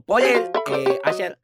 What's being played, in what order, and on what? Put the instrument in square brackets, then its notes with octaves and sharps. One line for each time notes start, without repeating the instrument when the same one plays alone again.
[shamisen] C#4 G4 G#4
F3 F#4
A4 E5 B5
A4 C5 D5
G4 C#5
F#3 D#5